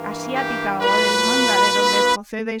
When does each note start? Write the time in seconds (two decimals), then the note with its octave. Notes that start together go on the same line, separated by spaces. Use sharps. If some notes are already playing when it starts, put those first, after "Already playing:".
Already playing: G2 E3 A#3
0.35 G4
0.80 A#2 F#3 A#3 B4
1.71 G2 F#3 A#3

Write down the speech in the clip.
asiática o del manga de donde procede